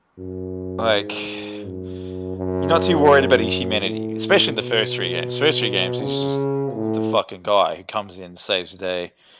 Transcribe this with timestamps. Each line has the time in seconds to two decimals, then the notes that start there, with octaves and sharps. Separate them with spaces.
0.18 F#2
0.91 G#2
1.64 F#2
2.36 F#2
3.82 A2
4.55 B2
6.00 C#3
6.73 A2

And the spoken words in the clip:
like you're not too worried about his humanity, especially in the first three games. First three games, he's just the fucking guy who comes in, saves the day,